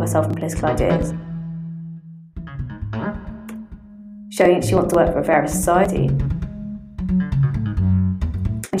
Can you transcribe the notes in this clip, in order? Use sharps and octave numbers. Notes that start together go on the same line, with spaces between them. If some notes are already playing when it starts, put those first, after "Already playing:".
Already playing: G#2
A2
B2
D3
E3
E3
E3
C#3
B2
G#2
G#2
A2
G#3
G#3
A3
G#3
A2
G#3
G#3
G#3
G#3
F#3
E3
F#3
F#3
C#3
C#3
C#3
E3
G#3
F#3
F#3
D3
C#3
B2
A2
G#2
F#2
E2
F#2
A2